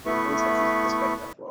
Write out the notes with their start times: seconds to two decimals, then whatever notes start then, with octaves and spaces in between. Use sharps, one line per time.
0.06 A3 B3 E4 B4 C#6